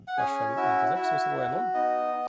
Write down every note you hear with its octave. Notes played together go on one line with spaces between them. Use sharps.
F#5
C#4 G#4 G#5
E4 F#4 E5
E4 F#4 E5
F#4
B3 D#4 D#5